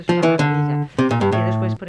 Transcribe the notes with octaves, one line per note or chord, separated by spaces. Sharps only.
F3
E3
D3
C3
A#2
G2
A2